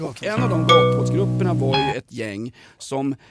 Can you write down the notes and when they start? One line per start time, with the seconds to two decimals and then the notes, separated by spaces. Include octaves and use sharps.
0.37 B1
0.69 B4 D6 C#7
1.73 D2 G#5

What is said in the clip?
Och en av de gatuvåldsgrupperna var ju ett gäng som